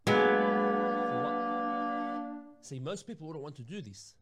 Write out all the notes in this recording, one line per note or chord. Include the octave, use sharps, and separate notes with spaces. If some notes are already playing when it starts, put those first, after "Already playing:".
F#3 G#3 A#3 B3 D4